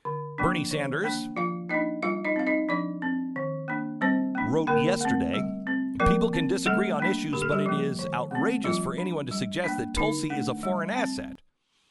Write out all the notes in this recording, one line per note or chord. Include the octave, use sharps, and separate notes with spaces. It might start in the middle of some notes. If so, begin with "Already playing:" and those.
D3
F3 A#3 D4
D#3
A#3 D4
F3 F4 F5
A#3 D4 D#4 D#5
G3 F4 F5
D#4 D#5
C4 F5
D#4 D#5
F3 D4 D5
C4
D#3
A#3 D4
G3 C4 C5
A#3 D4
D3 A#3 A#4
A3 C4
G3
C4
F3 A#3 A#4
C4
G3 A3 A4
A#3 D4
D3 G4
A4
G3 G4
F3 A#3
D#3
A3 C4
F3 G3 F4
D4
G3
A#3 D4
D3 D#4
A3 D4
G3
C4